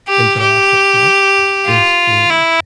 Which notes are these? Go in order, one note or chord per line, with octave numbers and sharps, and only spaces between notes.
G4
G4
F4
E4